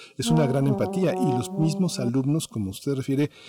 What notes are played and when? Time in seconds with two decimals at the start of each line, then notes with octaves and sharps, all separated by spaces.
0.23 A#3
0.65 G#3
0.73 G3
0.81 F#3
0.89 G3
1.07 F#3
1.49 G3
1.91 G3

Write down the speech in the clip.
es una gran empatía y los mismos alumnos, como usted refiere,